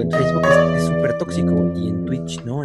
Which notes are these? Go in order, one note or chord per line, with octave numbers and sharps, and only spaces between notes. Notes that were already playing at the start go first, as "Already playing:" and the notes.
Already playing: E2
D#5
C#5
D5
F2
F2
E2